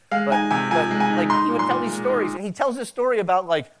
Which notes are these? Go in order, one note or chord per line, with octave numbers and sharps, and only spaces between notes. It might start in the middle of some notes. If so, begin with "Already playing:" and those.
G#3 F5
D#4 G#5
C3 G#5
F3 G#5
G#3
G#5
D#4
D#4 C6
A#2
C6
A#2
G#3
D#4